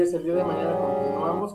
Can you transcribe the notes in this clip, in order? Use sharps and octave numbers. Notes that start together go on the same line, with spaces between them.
G#2 F#3 G3 C#4 G#4